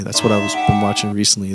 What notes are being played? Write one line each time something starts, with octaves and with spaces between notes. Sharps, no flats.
D4 D#4 F4 E5 G#5
G4 F#5